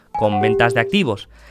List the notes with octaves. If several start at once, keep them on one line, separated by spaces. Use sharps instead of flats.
G#5
C5
F#5
G4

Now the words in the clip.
con ventas de activos